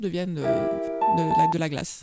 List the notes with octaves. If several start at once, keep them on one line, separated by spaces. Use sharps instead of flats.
E4 G4 A#4
A5
A5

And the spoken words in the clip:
deviennent de, de, la, de la glace.